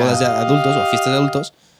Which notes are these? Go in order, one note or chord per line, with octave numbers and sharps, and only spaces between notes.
G4 D#5 F5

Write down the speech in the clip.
bodas de adultos o fiestas de adultos,